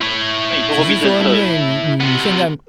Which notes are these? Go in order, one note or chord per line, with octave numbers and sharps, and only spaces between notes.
E4 C#5
C3 B3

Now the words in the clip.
对，那你说货币政策，因为你你你现在